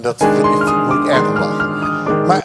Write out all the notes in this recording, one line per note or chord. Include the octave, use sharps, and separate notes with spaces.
D#3 G#3 D4 G#5
C6
F6
D#6
D6
D#3 G#3 D4 C6
F6
F6
D#6
D#3 G#3 D4 D6